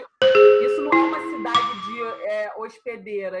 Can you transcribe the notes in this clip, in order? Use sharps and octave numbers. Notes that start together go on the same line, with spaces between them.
C5
G#4
E4
D6